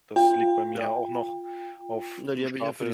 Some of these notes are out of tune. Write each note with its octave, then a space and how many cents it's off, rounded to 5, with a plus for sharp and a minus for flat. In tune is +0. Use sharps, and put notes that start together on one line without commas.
F4 +0 G5 +25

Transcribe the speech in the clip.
Das liegt bei mir Ja. auch noch auf. Na, die habe ich ja für die.